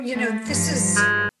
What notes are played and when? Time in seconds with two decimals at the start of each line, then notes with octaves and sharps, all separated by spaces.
0.14 A3
0.48 G2 F3
0.96 G#3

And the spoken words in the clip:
you know, this is